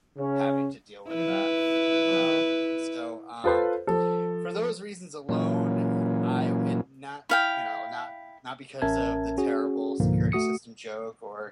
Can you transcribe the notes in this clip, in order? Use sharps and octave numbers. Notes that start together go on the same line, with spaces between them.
C#3 C#4
E4 B4
F4 A4 B4 C5
F3 A4
A#2 E3 F#3 A#3 C#4
E4 F5 G5
A1 C#4 A#4 E5 A5 G#6
C#4 F#4 G#4
C#2 G#2 B2 D3 F3 A#3
A3 F#4 D#6 C#7